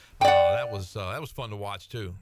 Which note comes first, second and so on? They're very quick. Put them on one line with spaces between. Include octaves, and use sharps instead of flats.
G5 D5 F#5